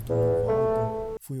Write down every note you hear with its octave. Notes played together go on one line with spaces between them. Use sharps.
E2
A3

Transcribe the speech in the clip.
do novo álbum, fui